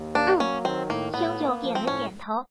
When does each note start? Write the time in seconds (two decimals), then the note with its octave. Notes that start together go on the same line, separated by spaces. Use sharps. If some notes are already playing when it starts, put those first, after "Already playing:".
Already playing: D#2
0.15 A#3 D4
0.40 F#3 C#4
0.65 D#3 C4
0.90 A2 A#3
1.14 A2 B3
1.39 A#3
1.63 F3
1.75 C4
1.87 A2 C#4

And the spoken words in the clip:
嗯，萧九点了点头，